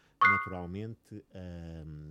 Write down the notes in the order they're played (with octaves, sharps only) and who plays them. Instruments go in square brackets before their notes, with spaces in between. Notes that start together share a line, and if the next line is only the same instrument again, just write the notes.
[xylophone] C#6 D#6 F6 F#6 C7